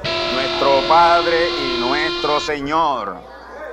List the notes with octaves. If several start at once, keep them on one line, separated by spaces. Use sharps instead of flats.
F4 E5